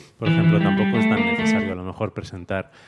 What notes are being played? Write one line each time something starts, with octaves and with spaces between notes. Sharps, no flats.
E3
E3
G3
G3
A3
A#3
A3